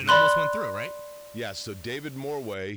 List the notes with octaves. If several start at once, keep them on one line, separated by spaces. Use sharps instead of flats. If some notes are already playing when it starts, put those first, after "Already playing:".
D5 B5 C6 F#6